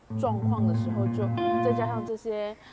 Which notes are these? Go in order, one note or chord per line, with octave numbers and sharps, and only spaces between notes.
A2
A2
A2
A2
A#2
A#2
A#2
A#2
A#2 F4
A#2
A#2
A#2